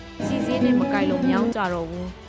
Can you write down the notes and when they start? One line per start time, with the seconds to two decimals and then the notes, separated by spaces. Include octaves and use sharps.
0.20 E2 C3 E3 G#3 D#4
0.30 D4
0.41 D#4
0.51 E4
0.61 B3
0.81 C#4
1.01 D4
1.12 C#4
1.22 C4
1.33 A#3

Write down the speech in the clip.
စီဈေးနဲ့မကြိုက်လို့မယောင်းကြတော့ဘူး။